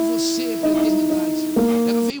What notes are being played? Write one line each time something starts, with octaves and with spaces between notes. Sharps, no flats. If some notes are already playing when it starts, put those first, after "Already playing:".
Already playing: E4
D#4
E4
D#4
D#4
A#3